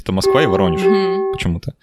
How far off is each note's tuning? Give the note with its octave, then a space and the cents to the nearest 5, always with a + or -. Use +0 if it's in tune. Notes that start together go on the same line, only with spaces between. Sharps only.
G4 -25
G4 -25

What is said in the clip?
Это Москва и Воронеж mm-hmm. почему-то.